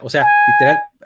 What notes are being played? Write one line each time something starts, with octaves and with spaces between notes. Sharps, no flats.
G#5